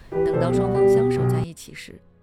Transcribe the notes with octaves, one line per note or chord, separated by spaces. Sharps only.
E3 G4 B4
B2 A4 C5
G4
G3
F#4
B2 G4
B2
B1